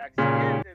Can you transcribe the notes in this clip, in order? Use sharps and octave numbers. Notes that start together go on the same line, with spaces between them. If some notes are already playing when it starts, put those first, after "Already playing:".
A#2 C#3 G#3 D#4 G4